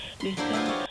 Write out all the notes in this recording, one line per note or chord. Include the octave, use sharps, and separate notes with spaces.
B5 C6
F#3 A#3 D4 E4 C5
E4 F4 G#4 B4 C5 E5
F4 G4 C#5